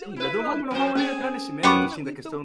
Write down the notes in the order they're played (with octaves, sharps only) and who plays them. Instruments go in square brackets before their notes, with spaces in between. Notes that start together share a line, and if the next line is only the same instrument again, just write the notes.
[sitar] E4 B4
F2 C5
[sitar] C4 G#4 A4 [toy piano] C#4
[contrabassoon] F#2 [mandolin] B3 F#5 D6 [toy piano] G5 B5 C#6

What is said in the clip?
sim. Então, mas não, vamos, não vamos nem entrar nesse mérito, assim, não, da então, questão